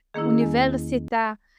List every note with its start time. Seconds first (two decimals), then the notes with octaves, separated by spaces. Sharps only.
0.14 D#3 A#3 C#4 E4 G#4
0.40 E2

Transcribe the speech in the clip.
אוניברסיטה,